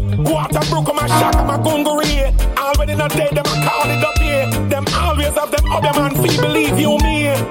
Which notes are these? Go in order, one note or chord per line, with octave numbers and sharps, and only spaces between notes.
F#3 B3 D#4 F4
F5 E6
B5
A5
D4
B2
B4
A4
F#3
A3
A5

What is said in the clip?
Water broke my shock, I'm a gungery. Already not dead, them I call it up here. Them always have them other man feel believe you me.